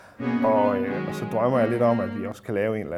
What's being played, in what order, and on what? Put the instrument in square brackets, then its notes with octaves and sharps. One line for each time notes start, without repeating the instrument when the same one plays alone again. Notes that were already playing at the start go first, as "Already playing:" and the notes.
[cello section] B2 A#3 C#4 G#4 C#5 [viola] B3
[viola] B3
[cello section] D#3 F#3 C#4 F#4 [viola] G#3
[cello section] B2 G#3 B3 [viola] A#3
[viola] A#3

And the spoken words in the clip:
og, øh, og så drømmer jeg lidt om, at vi også kan lave en eller